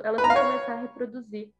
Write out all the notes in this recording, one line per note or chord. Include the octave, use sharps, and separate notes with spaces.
B4
A#5
F5
C#5